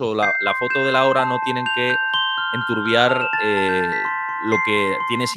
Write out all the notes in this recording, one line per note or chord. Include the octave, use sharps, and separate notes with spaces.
G6 C7
C6
G6 E7
C6
A5
A5
G6 F7
G6
C6 G7
F6
F6
F6
A5 F7
E7
A5 A6
A5 A6
G6
A5 A6
B6
C6
C6
C6 C7
C6
C6